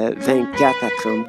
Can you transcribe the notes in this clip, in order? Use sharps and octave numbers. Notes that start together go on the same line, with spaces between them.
C#4
B4